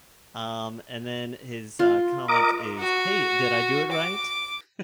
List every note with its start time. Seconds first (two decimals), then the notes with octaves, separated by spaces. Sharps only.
1.79 F4
2.28 A#4 D#5 A#5 D6
2.79 F#4
3.92 D6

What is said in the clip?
Um, and then his uh, comment is, "Hey, did I do it right?"